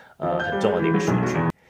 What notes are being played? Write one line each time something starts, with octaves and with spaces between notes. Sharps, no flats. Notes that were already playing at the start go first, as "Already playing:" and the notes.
F3
G6
G3
G#3
E3
F#3
B1
F#4
E2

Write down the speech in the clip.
呃很重要的一个数据。